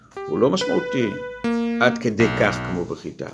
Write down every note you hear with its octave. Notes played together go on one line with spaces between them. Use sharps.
G4
B4
A#3
B1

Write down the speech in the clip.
הוא לא משמעותי עד כדי כך כמו בחיטה.